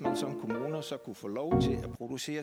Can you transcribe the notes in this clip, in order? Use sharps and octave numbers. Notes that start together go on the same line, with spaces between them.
A3 D4 F4
A#4 D5
A#1 F#2 C3 A#3 F#4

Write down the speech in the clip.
man som kommune så kunne få lov til at producere